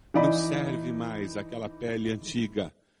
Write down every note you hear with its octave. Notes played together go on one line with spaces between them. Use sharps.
E3 D#4 D5 D#5 B5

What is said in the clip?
não serve mais aquela pele antiga.